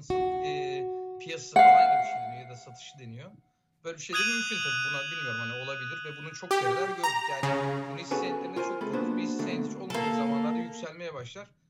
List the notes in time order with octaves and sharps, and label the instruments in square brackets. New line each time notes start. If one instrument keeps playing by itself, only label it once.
[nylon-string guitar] F#4
[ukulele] F5 F#5
[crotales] D#6 F#6 G#6 D#7 F#7
[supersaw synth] G4
A#5
C#3
[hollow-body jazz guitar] B3 C#4 F#4 G#4 A4 B4
F4 A#4 C5 G#5
C3 G#3 A4 B5
A#3 B3 D4 F#4 B4 C5
B2 D3 A3 A#3
[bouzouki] A#3 A4